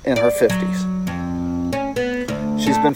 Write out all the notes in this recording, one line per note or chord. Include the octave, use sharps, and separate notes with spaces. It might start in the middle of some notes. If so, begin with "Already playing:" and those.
D5
F#3
F2
C#4
B3
D2
A4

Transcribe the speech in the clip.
in her 50s. She's been